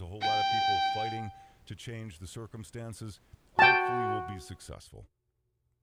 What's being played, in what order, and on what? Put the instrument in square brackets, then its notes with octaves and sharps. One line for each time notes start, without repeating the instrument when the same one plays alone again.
[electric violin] G5
[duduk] F#4 [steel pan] G5 A5